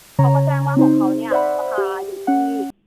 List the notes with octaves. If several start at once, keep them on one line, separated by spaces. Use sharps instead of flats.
C#3 C#5 A#5
C4 D#4 C5
C5 D5 E5 F#5 B5
G4
C#4 F#5